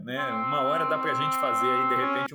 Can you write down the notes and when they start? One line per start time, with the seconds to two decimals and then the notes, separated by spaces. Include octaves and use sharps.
0.18 C4
0.63 C4
2.02 C#4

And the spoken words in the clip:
né? uma hora dá para a gente fazer aí, de repente,